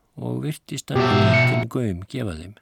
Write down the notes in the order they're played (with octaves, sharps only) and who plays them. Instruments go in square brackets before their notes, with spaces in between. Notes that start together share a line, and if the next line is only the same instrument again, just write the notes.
[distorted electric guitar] B2 E5 [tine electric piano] G4
[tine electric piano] G#2
C#7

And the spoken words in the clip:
og virtist hann lítinn gögum gefa þeim.